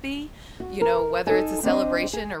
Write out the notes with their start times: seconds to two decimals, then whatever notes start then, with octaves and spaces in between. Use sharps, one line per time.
0.60 F#4
0.81 A#4
1.27 D#4 A4 G#5
1.63 C4 D4 C5 D#5
2.13 G#4